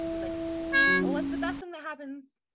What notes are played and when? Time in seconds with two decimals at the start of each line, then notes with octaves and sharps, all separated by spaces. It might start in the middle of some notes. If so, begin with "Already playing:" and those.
Already playing: E4 E5
0.35 E4 E5
0.66 E4
0.73 C#4 C#5
0.86 F#3 F#4
0.95 C#4
1.00 E4
1.12 C#4